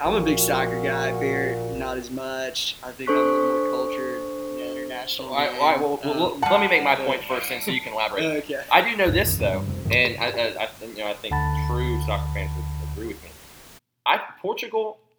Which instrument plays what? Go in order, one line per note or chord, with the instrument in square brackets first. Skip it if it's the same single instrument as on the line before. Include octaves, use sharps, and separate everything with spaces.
[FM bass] A#1 [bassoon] A#2 [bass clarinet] F#4
[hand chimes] D4 A4 C5 C#6 F#6 B6
[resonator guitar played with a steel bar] G3 F#5 [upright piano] A5
[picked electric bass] C2 F#2 A#2 D#3
B1 F#2 D#3
D1 E2 G#2 C3
G2
F2 C3
G1 C2 G#2 D#3
[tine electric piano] D2 D3 F#5 A5 B5 A6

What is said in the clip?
I'm a big soccer guy. Barrett, not as much. I think I'm a little more cultured. You know, international. All right, all right well, Um, well, let me make my point first, then, so you can elaborate. okay. I do know this though, and I, I, I you know I think true soccer fans would agree with me. I Portugal